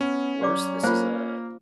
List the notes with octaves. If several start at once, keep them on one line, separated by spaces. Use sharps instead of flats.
B3 C#4
F#3 G4 D5 D6
A#3 F4 C5